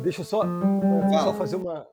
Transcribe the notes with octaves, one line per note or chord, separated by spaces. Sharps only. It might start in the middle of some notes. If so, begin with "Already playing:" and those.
Already playing: A3
F3
G3
G3
G3
G#3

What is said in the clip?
deixa eu só, ah, Fala. só fazer uma.